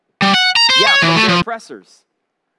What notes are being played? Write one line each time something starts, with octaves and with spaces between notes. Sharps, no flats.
G3
F#5
A#5
C5
C#5
E3
A3
F3